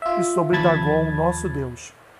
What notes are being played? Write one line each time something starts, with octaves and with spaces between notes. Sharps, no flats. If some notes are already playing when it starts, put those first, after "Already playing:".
F4 E5
D#2 F3 A5 B5 G#6 A6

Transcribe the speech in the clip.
e sobre Dagon, nosso Deus.